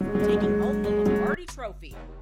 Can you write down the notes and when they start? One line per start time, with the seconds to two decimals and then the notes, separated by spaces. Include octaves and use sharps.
0.01 F#3
0.07 G#3
0.15 F#3
0.21 G#3
0.29 F#3
0.36 G#3
0.44 F#3
0.85 G#3
1.06 F#3